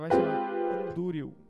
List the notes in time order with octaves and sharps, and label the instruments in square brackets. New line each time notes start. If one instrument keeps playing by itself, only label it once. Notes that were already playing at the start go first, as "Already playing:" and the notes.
[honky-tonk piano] G#3 C4 F4 G4 B4